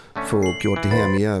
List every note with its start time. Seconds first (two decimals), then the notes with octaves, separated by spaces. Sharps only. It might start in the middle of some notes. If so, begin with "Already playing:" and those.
0.16 D3 A3 C#4
0.43 C7 F#7
0.60 D7
0.76 E3
0.91 D#2 B4 C5 A6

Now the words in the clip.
få gjort det her mere